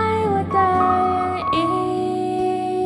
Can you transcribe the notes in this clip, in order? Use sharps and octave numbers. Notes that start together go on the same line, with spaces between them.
F2 F3
C#6
D#6
D#6
C#6